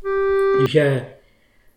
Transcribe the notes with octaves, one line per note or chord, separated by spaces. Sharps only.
G4